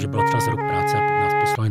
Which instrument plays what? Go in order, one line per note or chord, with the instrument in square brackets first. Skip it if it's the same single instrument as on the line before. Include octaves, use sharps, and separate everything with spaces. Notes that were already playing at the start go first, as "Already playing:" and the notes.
Already playing: [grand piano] C#3
[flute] A#4
A#4
G#4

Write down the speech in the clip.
že byla třeba z rok práce a pak nás poslali